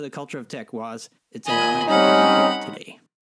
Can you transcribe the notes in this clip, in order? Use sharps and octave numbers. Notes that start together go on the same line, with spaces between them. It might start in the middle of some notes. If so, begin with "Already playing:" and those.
D#2 A#2 D#5 G#5 B5
G3 C4 C#4 D#4 F#5 B5